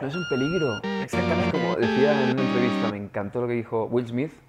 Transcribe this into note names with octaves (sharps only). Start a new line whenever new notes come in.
F6
G3 A#4
F#2 F3 A#3 D5
F3 B4
A3 G4 G#4
G3 C#4 D#4